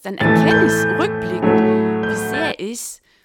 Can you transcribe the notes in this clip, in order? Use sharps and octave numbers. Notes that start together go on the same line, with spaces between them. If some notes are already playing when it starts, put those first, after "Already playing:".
A2 E3 A3 A6
G6
A2 F#3 A3
G6
A6